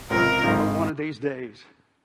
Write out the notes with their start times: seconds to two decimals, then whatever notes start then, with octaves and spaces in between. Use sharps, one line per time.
0.10 C#2 C3 F3 A#4
0.43 G#1 G#2 D#3